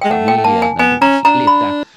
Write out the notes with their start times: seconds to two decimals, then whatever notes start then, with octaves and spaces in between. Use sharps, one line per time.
0.02 G#3 G5
0.11 A3 F#5
0.28 G5
0.37 A3
0.44 A#3 A5
0.62 G#5
0.79 B3 G#5
1.01 C#4 A#5
1.25 D4 A#5
1.47 B5